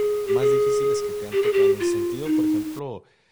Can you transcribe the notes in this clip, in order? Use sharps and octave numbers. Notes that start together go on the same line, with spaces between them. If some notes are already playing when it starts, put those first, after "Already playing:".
Already playing: G#4
G4
G#4
G4
G#4
G4
F4
D#4